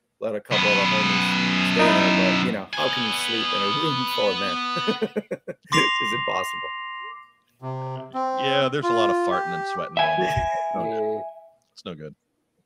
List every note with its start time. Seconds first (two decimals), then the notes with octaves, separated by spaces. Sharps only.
0.52 F#2 B3
1.79 D#4 E4
2.73 B3 G#5
5.72 C6 D6 A#6 C7 F7
7.62 C3
8.14 C4
8.83 F4
9.30 G4
9.97 E5 G#5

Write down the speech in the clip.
let a couple of the homies stay in there. But you know, how can you sleep in a room full of men? it's just impossible. Yeah, there's a lot of farting and sweating going on. No good. Yeah. It's no good.